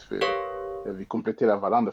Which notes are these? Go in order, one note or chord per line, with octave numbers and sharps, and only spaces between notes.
G4 A#4 B4 C#5 F5 C#6